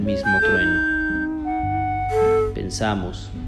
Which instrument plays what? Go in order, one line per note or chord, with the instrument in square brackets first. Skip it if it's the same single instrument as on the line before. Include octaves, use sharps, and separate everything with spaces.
[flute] C#5
[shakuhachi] G#5 [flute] G6
[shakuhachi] A4
D#4
[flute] F#5
[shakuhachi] A4